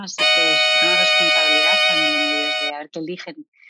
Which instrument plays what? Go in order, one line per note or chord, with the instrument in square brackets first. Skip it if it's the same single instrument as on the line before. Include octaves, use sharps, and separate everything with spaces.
[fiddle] D#5 F#5